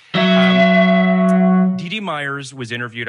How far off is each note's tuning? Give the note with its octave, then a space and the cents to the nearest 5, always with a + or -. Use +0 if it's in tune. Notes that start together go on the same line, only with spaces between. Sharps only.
F#3 +0 E5 +20